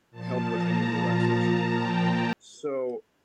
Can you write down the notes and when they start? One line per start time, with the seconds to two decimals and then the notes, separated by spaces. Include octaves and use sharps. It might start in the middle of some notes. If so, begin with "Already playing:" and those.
0.11 A#2 F3 A5
0.51 A#5
0.93 A5
1.74 G5